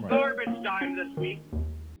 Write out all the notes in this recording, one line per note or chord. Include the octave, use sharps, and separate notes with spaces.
A#3 A#4 C#5
A#3
C#4
D#3
D#2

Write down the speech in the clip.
Right. garbage time this week.